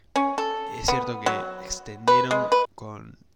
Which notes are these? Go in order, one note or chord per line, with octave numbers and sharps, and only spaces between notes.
C#4
A4
B3
F#3
B4
G#3
B4